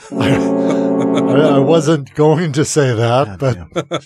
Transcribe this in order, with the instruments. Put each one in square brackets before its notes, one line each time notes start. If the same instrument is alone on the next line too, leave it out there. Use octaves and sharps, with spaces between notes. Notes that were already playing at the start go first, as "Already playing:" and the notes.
[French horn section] C3 F#3 A3 C#4